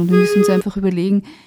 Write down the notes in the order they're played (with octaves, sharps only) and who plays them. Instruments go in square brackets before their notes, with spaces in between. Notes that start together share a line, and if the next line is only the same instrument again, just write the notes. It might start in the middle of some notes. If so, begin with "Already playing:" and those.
[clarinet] G#4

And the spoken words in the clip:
Und wir müssen uns einfach überlegen,